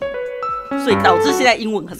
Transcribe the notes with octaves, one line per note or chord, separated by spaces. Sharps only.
C#5
B4
E6
C#4
G2
A4
F#4